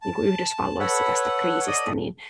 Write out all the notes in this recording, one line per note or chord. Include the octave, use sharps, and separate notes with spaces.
A5
A4 B4 C#5 F#5 B5
D5 D#5 D#6